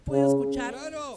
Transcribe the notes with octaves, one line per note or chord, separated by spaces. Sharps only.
C#3